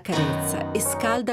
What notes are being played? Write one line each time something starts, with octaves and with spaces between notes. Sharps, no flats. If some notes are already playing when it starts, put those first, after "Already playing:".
F#2 D#3 F#3 B3 D#4 F#4
C#4
D#4
C#4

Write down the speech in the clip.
carezza e scalda